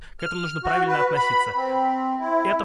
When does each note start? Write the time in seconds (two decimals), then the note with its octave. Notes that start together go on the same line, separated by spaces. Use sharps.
0.20 F6
0.64 F#4
0.88 B4
1.15 B5
1.56 C4
2.20 E4